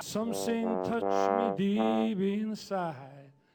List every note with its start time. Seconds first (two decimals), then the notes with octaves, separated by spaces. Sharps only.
0.24 G2
0.62 F#2
1.00 G2
1.77 A2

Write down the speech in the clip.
Something touched me deep inside